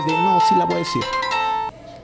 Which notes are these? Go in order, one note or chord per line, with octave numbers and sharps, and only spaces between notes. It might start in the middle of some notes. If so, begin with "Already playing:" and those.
Already playing: C4 A#5
A4
C4 A#5
F4 C6
C6
C4 B5
C6
B5
A4 A#5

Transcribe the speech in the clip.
de, no, sí la voy a decir.